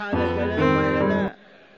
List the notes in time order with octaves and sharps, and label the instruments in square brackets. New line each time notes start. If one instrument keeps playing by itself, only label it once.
[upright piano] F2 [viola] B3
[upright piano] D#3 [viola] C4
[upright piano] G3